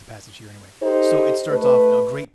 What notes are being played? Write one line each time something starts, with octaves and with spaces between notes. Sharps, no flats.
D#4 G4 A4 C5
A3 B4